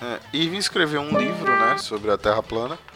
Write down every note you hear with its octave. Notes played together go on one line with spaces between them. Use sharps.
G#3 D5
G4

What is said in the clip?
É, Irving escreveu um livro, né, sobre a Terra plana.